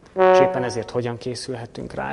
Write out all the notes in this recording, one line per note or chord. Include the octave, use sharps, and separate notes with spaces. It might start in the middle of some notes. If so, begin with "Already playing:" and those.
F#3